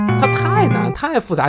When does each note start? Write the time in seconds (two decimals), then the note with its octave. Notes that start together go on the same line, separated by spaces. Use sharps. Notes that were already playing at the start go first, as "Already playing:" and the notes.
Already playing: G#3
0.09 A#2 F#4
0.24 A#2 G4
0.39 A#2
0.56 F3
0.71 G#3